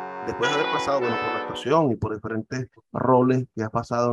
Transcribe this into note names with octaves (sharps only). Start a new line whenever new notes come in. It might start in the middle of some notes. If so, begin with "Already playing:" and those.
Already playing: F#2 C#3 F#3
A2 F#3 C#4 B4
G#2 F#3 B3 D4 A4